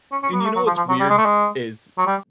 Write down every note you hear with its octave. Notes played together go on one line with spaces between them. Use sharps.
C#4
C#4
B3
A#3
A3
F#3
F3
F3
F#3
G3
G#3
A3
G#3
F#3
G3